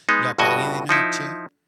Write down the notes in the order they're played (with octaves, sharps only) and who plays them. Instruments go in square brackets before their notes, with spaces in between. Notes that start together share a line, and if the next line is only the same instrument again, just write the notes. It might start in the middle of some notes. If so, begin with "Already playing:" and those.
[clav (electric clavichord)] G#3 B3 D#4
G1 G2 B2 F#4 D#5 G#5
F3 D#4 E4